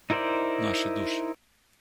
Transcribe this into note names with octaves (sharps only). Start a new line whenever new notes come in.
D#4 E4 A#4 C5 D5